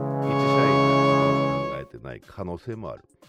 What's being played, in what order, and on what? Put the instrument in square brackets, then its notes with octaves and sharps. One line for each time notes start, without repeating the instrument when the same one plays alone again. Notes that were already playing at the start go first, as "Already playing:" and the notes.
Already playing: [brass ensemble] C#3 E3 G#3
[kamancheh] C#5